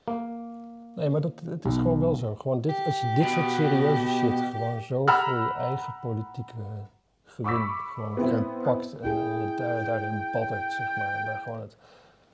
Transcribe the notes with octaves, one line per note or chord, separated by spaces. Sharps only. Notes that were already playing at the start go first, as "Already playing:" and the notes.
A#3
B1
G4
B2
F#5 A#5 B5 E6 F6
B5 C#6 D6 E6 B6
B3 C4 E4
C#4 E4 G#4 G5